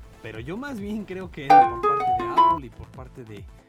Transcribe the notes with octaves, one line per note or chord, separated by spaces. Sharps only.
D4 B4 F5 G5
F4
G#4
F#5
F4
E4 F4 B5